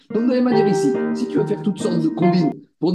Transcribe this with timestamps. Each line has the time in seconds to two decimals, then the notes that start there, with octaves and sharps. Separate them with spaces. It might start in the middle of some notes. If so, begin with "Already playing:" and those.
0.10 A#3 D#4
0.52 D#3 G4
0.94 A#3 D#4
1.37 D#3
1.80 A#3 D#4
2.22 D#3 F4